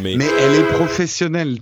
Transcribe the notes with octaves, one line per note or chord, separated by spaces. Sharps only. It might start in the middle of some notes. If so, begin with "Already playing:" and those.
E4 G#4 B4 C5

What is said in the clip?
Mais, mais elle est professionnelle.